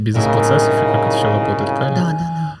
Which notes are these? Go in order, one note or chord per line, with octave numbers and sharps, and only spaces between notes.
C2 F#2 A2 C#3 D#4 E4 A#4 G#5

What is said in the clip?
бизнес-процессов и как это все работает, правильно? Да, да, да.